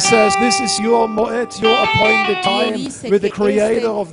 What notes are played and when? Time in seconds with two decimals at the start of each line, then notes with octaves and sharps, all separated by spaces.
0.05 G4
1.65 G4
1.84 A4
2.05 G4
2.24 F#4
2.44 F#4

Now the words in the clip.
says, This is your moed, your appointed Y time dice with the que creator of